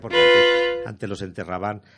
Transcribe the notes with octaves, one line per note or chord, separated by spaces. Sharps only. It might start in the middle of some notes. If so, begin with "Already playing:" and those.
F4 B4